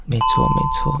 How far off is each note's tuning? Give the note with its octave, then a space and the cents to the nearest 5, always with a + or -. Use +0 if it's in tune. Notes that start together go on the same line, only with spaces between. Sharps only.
A5 +20 C6 -45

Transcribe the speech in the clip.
没错，没错。